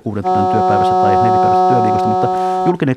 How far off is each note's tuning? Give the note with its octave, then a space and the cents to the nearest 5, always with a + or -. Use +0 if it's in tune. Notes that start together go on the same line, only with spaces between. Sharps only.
F#3 -5